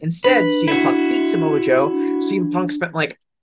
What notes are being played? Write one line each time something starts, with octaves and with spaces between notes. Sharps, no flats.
D4 B4
E4 F#4
D4